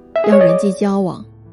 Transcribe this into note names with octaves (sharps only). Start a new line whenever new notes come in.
E5
G#4
C#5
D#5
D5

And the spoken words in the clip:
要人际交往，